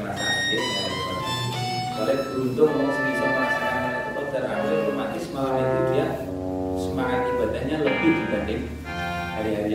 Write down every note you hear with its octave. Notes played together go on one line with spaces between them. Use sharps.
A#6
B5
C6
A5
F#5
E6
D5 E5 A5
G#3 C#5
C3
F#2
B4
G3 B3 C4 G#4 A#4
F2 F4 F5 G5 A5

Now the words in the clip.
ngrasakake lailatul qadar. Kalau beruntung wong sing iso merasakan lailatul qadar akhirnya otomatis malam itu dia semangat ibadahnya lebih dibanding hari-hari